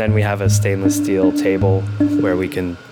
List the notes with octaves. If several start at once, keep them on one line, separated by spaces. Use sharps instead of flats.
G#2
G#2
D4
D4
G#2
D4